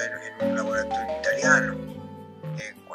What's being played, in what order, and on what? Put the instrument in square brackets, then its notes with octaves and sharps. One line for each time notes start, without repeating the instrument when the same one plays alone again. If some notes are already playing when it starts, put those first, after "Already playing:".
Already playing: [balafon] D#5
G3 A#3 C#4 C#5
C#5
G5
D#5
C#5
D#3 G#3 C4 C5
D#3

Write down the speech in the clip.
en, un laboratorio italiano, eh,